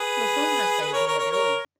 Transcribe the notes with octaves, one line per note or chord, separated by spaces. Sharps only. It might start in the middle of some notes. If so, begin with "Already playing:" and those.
Already playing: G#4 B4
G#4 B4
A#4 C#5
A#4 C#5
A#4 C#5
A#4 C#5